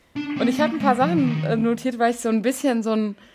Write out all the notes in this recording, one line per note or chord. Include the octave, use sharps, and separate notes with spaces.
D4
C4
A#3
G#3
F3
D3
D#3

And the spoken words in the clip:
und ich habe ein paar Sachen äh, notiert, weil ich so ein bisschen so ein